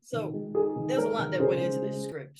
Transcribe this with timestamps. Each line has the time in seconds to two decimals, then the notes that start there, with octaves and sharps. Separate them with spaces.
0.13 D#3
0.34 G#3
0.55 D#4 G#4
0.76 D#3
0.97 G#3 A#4
1.19 D#3
1.40 C#3 G#4 C5
1.62 G#3
1.83 G#3